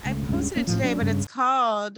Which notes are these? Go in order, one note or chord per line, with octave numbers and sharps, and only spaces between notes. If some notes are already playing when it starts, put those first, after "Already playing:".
C#2 A3
C#2 G2 C#3
A#3 C#4
A1 A2 F3
F#3 C#4 D4
G2 C#3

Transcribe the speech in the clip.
I posted it today, but it's called.